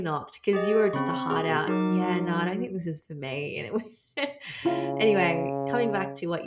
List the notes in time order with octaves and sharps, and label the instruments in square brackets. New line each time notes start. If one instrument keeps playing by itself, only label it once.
[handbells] G4 G#4 D#5
[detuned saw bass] C#3 [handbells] C4 B5 C#6
[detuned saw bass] B2 [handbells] G#4
[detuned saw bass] F#3 [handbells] D#4 A#4 D6
[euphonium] C#3 [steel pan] E4 F4